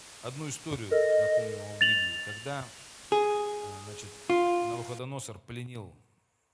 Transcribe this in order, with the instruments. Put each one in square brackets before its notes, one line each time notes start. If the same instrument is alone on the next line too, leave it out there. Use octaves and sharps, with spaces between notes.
[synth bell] A4 A#4 [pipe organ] D#5
[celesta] A6 F7 F#7
[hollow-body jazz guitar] G#4
F4